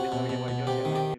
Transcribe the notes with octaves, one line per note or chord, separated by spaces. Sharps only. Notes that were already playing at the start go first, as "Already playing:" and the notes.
Already playing: C3 F#4
B2
B2
B2
C3 G4
D#3
G4